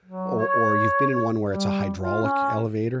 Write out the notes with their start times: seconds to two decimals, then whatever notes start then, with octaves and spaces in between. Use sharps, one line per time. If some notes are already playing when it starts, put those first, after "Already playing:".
0.05 F#3
0.39 C#5
1.47 G3
2.00 F4
2.23 C#4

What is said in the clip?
or, or you've been in one where it's a hydraulic elevator